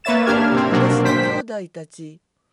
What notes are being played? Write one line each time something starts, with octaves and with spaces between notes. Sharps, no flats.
A#3 B4 C#5 E5 A6 E7
G#1 A#3 D4 G4 F6 G#6
C3 C4
B2 F#3 A#3 D4
G#1 C5 G5 B6